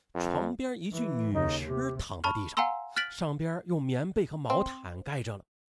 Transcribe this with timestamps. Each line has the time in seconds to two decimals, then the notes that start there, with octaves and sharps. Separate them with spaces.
0.15 F2
0.92 E3
1.33 D#2 C#3 D#4
1.66 C3 G4
2.24 A5 B5 C#6 F6
2.57 F5 F#5 G#5 A#5 C6 E6
2.96 F6 F#6 A6 B6 D7 F#7
4.50 C4